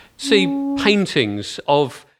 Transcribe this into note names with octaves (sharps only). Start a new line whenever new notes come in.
C#4